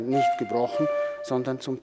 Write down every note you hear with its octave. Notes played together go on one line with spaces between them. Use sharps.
F5
D5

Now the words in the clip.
nicht gebrochen, sondern zum